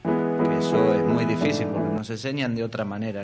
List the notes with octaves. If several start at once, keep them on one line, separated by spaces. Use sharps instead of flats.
E3 G#3 B3 E4
E3 G#3 B3 E4
E3 G#3 B3 E4
E3 G#3 B3 E4
G#2 E3 A3 D4
E3 A3 D4